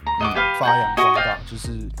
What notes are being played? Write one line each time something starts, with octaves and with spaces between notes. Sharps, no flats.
A#5
D#5 F#5 D6
G4 B4 F5
F#5 G5 A#5
F#4 D#5 G#5 C#6
D5 D#5 F5 G5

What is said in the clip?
嗯，发扬光大，就是。